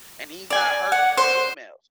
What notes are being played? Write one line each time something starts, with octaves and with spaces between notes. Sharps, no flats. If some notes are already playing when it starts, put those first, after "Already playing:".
D5 G#5
F#5
C5